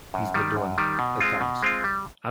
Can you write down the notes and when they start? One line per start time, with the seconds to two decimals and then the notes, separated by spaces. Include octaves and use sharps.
0.14 F#2
0.34 D#3 G3
0.56 F#2
0.78 D#3 G3
0.99 B2
1.20 G#3 C4 F4
1.41 B2
1.63 G#3 C4 F4
1.84 G3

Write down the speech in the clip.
he's been doing at times. I